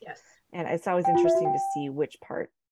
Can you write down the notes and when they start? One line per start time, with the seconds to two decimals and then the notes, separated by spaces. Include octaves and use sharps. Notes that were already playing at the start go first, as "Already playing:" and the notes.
1.05 G5
1.15 F4
1.25 E5
1.35 F#4
1.45 G5